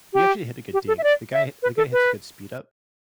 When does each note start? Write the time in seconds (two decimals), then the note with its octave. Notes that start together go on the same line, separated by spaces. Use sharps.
0.13 G4
0.73 G4
0.87 A4
0.98 E5
1.03 D5
1.33 E5
1.63 B4
1.77 A4
1.92 B4